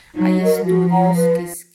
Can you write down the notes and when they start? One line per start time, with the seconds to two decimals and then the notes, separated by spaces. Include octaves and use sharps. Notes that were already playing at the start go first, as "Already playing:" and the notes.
0.17 F#3 D#4
0.41 A#4 D#5
0.66 F3 F#4
0.90 C#5 F#5 A#5
1.15 B4